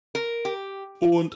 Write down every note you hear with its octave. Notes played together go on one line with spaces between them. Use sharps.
A#4
G4